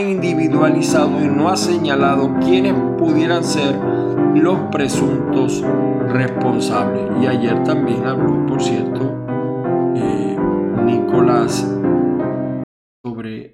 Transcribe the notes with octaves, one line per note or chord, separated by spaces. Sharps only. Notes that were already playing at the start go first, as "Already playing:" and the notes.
C3 D#3 G#3
D3 F3 C4
G2 F3 C4 F4
G#2 D#3 G#3
G#2 F3 G#3
F2 C3 G3 C4
F2 C3 G3 C4
B2 G3 B3 F4
C3 F3 B3
G2 D#3 B3
B2 G3 B3 D4 F4
D3 G3 D4 F4
G#2 D#3 G#3
F2 D3 G#3 B3
D3 G3 D4 F4
C3 D#3 G#3 B3 D4
B2 G3 B3
D#3 G3 C4 D#4
G#2 G3 B3 D#4
G#2 D#3 B3 D4
C3 F3 C4
D#3 G3 B3
F2 D3 F3
B2 G3 C4 F4
B2 B3 D#4
C3 D#3 B3
C3 F3 C4 F4
D#3 G3 D4
G2 F3 B3
G#2 G3 D4 F4
F2 D3 G3 D4 F4
B2 G3 D4
F2 D3 G#3 C4 F4
C3 G3 C4 D#4